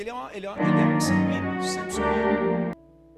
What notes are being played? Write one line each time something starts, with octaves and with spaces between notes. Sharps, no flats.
D#3 F#3 A#3 D4 F4
G2 F#3 C#4 D#4 D#5
F#4
D2 G#3 A3 D4 G4 A#4
F3 A#3